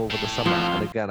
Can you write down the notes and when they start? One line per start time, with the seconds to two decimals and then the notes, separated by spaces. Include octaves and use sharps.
0.10 A2
0.46 F2 F3 F4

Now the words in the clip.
over the summer and again